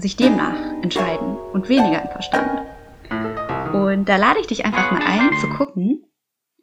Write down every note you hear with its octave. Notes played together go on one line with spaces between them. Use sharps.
B3 D4 D#4 F4 G4 G#4
F#4 G#4 A#4 C#5 E5
C5 D5 F#5 A5
C#4 A#4 B4 D#5 G5
A2
A4
D#5
C2
D#3
B3 F4 G#4 A4 C#5 F#5
D4 G#4 A5
A#4 D5 G5 C6
D2 C6